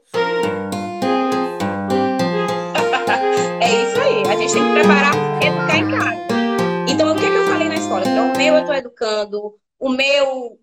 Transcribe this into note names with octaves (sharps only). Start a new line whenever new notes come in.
F3 A#4
G2
F4
C4 G#4
F3
G2
C4 G4
F3
G#4
F3
F4 A#4
C4
G#4
F3
G3 A#4
D3
F4
A#3 G#4
G3
D3
F3
G#2
F4
A#3 G4
F3
G#2
F3 G4
G#2
F4
C4
F3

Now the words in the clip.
Sou mesmo. É isso. é isso aí. A gente tem que preparar, Preparado. educar em casa. Então, o que, é que eu falei na escola? Eu falei, o meu eu tô educando, o meu.